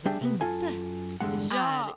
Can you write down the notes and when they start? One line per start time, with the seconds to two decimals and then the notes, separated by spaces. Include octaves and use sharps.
0.06 G3 D4 G#4 E5 G5
0.21 C3 B3
0.41 F#2 F4 A4 G#5
1.21 E2 G2 D3 D#3 G#3 F#5